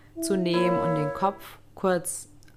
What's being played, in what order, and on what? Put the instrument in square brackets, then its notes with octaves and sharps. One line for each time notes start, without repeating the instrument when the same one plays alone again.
[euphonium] E4
[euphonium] A#3 [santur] E4 [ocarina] C#5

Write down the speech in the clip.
zu nehmen und den Kopf kurz